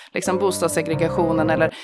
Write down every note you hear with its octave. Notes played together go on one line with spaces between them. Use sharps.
D5
G2 C5
G2 D#5
G2 D5
C2 C5
G#3
A#2